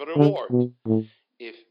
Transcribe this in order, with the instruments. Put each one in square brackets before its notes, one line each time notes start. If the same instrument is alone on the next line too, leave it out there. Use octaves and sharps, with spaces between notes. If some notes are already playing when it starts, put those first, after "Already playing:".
[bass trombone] D3
B2
A2